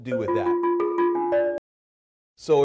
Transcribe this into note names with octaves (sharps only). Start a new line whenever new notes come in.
C5
F4
F4
F4
G#4
F4
D4
D5